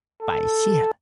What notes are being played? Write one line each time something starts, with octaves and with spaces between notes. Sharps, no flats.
A4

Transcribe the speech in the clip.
拜谢了。